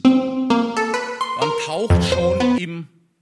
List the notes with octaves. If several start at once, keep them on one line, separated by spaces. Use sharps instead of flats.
C4
A#3
A4
B4
C6
A#4
F2
C5
B3